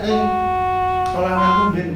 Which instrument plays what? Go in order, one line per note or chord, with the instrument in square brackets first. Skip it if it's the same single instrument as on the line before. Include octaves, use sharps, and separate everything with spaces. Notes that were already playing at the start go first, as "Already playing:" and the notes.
[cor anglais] F#4
F4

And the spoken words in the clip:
ning sekolahanmu ben